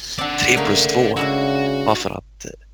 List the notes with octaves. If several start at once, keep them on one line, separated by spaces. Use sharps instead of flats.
C4 D4 D5 F#5
C#3 A3 A#3
C#3 G#3 D4 E4 F#4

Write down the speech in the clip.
Tre plus två. Bara för att eh,